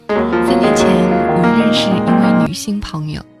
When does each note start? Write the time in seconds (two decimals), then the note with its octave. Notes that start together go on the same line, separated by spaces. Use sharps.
0.09 G#3
0.15 D#2 F#3
0.32 F3 A#3
0.48 F#3 F4
0.63 D#3 G#3
0.80 D#2 F#3
0.96 A#3
1.11 F4
1.28 D#3
1.44 A#2 A#3
1.60 D#4
1.76 A#2
1.92 G#3
2.07 A#2 C4
2.23 A#3 D#4